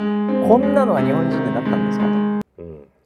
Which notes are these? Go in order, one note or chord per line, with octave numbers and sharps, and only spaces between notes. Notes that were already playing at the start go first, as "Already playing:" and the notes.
Already playing: G#3
C4
G#3
C3
D#3
G#3
G#3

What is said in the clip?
こんなのが日本人でなったんですかと、うん、